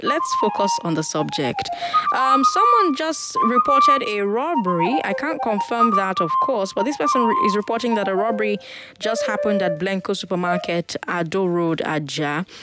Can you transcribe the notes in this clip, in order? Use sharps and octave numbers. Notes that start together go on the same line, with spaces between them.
D6
C6
C6
A#5
G#5
A#5
G#5
G#5
G#5
G5
F5
F5
D#6
D6
C6
D6
D#6
D#6
D6
C6
D6
D#6
D6
A#5
C6
A#5
F5
G5
C5
C5
G5
G#5
A#5
D#6
D6
D6
C6
A#5
G#5
D6
C6
A#5
C6
A#5
G5
F5
C5
D#5
D5
C5
D5
F5
D#5